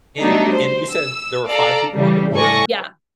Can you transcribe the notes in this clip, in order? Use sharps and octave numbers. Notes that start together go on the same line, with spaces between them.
F#3 G3 A3 B3 D4 D#4
C5
E6
A4 D5 F5 A#5
C#3 E3 G3
A2 A4 D5 G#5 C#6 A#6